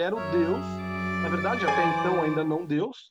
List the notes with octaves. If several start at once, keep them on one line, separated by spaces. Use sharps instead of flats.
F#2 A#4 C#5 E5
G#4 E5
D5
E3 G#4 C5 G#5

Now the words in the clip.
era o Deus, na verdade até então ainda não Deus,